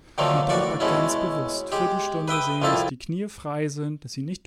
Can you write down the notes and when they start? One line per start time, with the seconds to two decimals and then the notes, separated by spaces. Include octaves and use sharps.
0.18 D3 D#3 F3 F#3 A3 A#3
0.49 A1 F#4 D5 C#6
0.80 B2 G#3 A3 C#4 E4
1.72 G#3 G4
2.28 B4 E5 G5 D#6
2.62 C2 F2 F3 A3 E4 A5